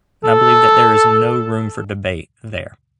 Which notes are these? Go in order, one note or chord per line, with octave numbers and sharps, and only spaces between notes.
A4